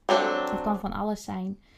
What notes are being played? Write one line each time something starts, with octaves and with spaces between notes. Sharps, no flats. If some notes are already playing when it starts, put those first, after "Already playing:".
F#3 C4 D4 A4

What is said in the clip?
Het kan van alles zijn,